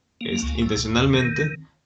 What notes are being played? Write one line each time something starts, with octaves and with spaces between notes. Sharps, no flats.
A#3
C#2
A2
E2
D#3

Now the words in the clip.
este, intencionalmente,